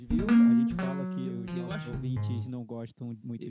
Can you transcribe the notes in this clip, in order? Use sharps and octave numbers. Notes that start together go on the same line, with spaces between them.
A#3
G#3
A#3
F3
F#3
F3
D#3
C3
G#2